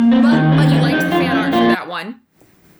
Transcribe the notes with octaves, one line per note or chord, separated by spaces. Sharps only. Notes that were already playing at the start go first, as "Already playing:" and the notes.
Already playing: A#3
C4
D#3 D#4
C#4
F2 C#4
D#4
F2 F4
C#4
A#3 F4